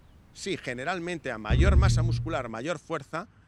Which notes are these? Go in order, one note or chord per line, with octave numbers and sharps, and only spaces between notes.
B2
F#2
C3
A#2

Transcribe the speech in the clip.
Sí, generalmente a mayor masa muscular, mayor fuerza,